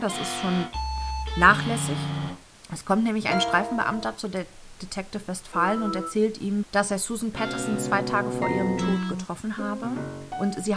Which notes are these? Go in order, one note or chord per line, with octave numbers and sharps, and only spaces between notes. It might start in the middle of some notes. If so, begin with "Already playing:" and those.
B3 F4
C2 A5
A4
F2 D3 C#4
G#2 E4 A#4 F5
E4 B4 E6
C#2 B2 C#4 F5
F2 A#5 C7
F#3 E4 E5
C4
B2
F#1
F#5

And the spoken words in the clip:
Das ist schon nachlässig. Es kommt nämlich ein Streifenbeamter zu der Detective Westfalen und erzählt ihm, dass er Susan Patterson zwei Tage vor ihrem Tod getroffen habe. Und sie